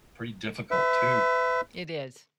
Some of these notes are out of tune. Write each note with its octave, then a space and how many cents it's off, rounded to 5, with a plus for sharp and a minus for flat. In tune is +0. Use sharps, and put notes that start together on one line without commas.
B4 +35 E5 +0